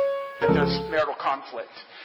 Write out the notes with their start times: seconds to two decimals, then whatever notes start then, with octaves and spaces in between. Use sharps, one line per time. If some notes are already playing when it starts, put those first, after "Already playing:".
Already playing: C#5
0.42 A#4
0.48 C#2 C#3 F3 A4